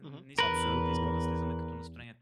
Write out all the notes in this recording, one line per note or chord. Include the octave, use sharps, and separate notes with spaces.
E2 A#4 B4